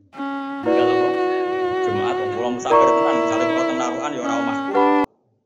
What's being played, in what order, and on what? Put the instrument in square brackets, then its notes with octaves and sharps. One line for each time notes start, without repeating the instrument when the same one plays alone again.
[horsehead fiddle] C#4
[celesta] E4 B4 D5 [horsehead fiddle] F#4
[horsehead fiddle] F#4
[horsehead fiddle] E4 [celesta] A#4 D5 A#5 C#6
[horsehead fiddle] C#4
[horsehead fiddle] D4 [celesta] G4 B4 F#5 B5